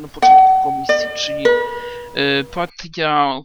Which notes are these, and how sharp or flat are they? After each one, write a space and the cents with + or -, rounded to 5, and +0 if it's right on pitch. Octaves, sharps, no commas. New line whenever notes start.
F#5 +35
D5 +45
B4 -40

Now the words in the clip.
na początku komisji, czyli y, partia,